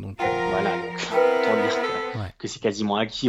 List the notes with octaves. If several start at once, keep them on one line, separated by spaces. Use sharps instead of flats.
F3 F4 A#4 C5 F#5 G5
B3 C4 E4 A#4 B4 G5 A5
A4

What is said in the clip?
Donc voilà, donc autant dire que que c'est quasiment acquis.